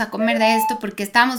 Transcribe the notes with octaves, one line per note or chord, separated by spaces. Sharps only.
E5
D5
A5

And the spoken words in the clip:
a comer de esto porque estamos